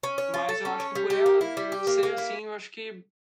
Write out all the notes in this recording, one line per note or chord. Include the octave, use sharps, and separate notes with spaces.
C#4
C#5
F4
A4
C#4
C#5
G3
G4
A#3
E4
G3
G4
A#3
A#3
E4